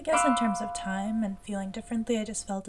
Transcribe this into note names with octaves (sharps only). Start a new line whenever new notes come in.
F5 B5 C6 D6 E6 F#6